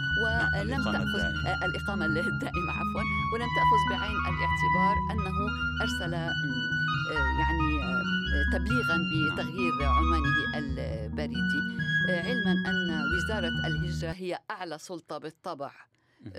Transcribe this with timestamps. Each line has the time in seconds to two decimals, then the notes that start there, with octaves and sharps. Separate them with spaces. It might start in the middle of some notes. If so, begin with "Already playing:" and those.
Already playing: C#3 F#6
0.11 D#2
0.33 D#2
0.55 D#2
0.77 G#3 F6
0.99 C#3
1.06 F#6
1.21 D#2
1.36 F6
1.43 C#3
1.65 D#2 F6
1.87 G#3
2.09 C#3
2.32 C#3
2.53 D#2 D#6
2.75 G#3
2.97 D#2 C#6
3.19 C#3
3.41 D#3 B5
3.63 D#2
3.86 B3 F#6
3.98 F6
4.08 D#2 D#6
4.19 C#6
4.30 D#2 B5
4.51 D#3
4.74 F#3
4.95 D#2
5.17 D#2 D#6
5.39 B3
5.47 F6
5.61 D#2
5.76 F#6
5.84 B3
6.06 D#3
6.27 D#3 F#6
6.50 B3 F#6
6.71 D#3 F#6
6.88 D#6
6.94 C#3 F6
7.16 C#2 A#5
7.38 C#2 A#5
7.60 C#3 D#6
7.82 F#3 F6
8.04 F#3 F#6
8.26 C#2 G#6
8.48 B3
8.70 C#3 F6
8.92 F#3
9.14 C#3
9.36 B3
9.58 B3 D#6
9.80 C#2 C#6
10.02 B3 D#6
10.24 C#3 G#6
10.46 A#3
10.69 D#2
10.90 D#3
11.13 A#3
11.34 F#3 F#6
11.56 A#3
11.78 D#3 G#6
12.01 F#3
12.22 F#3 G#6
12.45 F#3
12.66 F#3 F#6
12.89 A#3
12.99 F6
13.11 D#2 F#6
13.33 A#3
13.55 D#3
13.77 D#2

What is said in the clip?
ولم نعم، تأخذ الدائمة. الإقامة الدائمة عفوا ولم تأخذ بعين الاعتبار أنه أرسل يعني تبليغا بتغيير نعم. عنوانه البريدي علما أن وزارة الهجرة هي أعلى سلطة بالطبع